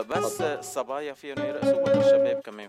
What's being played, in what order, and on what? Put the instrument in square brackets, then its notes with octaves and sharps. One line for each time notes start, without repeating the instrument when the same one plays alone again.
[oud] G#4
F#4
D4
C#4
C#4
D4
C#4